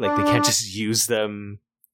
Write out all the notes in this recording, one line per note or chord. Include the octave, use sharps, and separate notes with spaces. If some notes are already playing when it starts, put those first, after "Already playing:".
D4